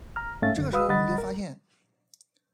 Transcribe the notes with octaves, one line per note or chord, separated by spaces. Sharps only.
A#5 F6
G#2 A3 C#4 E5 F5 A6
F#2 D3
F#4 B4 F5 D#6 E6
D3 G3 D#5 F#5 B5 A6
A#4